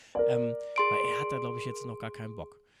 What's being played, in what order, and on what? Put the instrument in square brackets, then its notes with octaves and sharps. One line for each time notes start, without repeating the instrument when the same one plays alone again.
[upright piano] A#4 D5
[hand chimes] G#4 C6 D7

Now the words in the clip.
ähm, weil er hat da, glaube ich, jetzt noch gar keinen Bock.